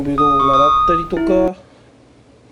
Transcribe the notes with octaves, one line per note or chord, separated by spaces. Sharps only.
D#6
C#6
D#6
E4